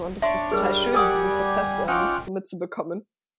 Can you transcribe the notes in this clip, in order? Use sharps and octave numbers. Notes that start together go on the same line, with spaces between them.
D4 C#5 E5 C6
G3 G#4 A#4 F6
G4 A#4 D5 F#5 G#5 D#6
C#4 D#4 F4 F#5 G5 D6 F6